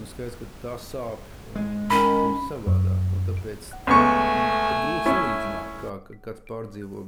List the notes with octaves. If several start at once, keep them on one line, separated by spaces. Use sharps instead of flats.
G#3
D#3 C#4 B5
F#2
C#2 A3 B3 G#5 C#6
C#4 E4